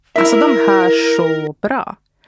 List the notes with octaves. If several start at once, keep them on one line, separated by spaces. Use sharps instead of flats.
E4 A#4 E5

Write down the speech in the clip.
Alltså de hör så bra.